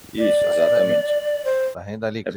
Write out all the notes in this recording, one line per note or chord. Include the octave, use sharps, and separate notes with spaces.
D5
C5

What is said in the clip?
Isso, exatamente. Da renda líquida.